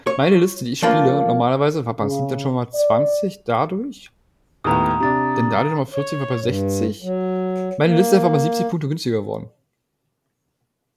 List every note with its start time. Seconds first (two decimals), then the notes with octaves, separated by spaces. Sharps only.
0.07 C#5
0.82 F3 A3 A#3 D4 F4 B4
1.99 C#3
2.74 D5
4.64 D#2 A2 B3 A#5 D#6
5.00 C3 D4 A#5 A6
5.93 C#5
6.42 G2
7.02 F#3
7.84 A#3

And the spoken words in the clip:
meine Liste, die ich spiele, normalerweise, warte mal, sind dann schon mal 20 dadurch. Denn dadurch nochmal 14 war bei 60. Meine Liste ist einfach mal 70 Punkte günstiger geworden.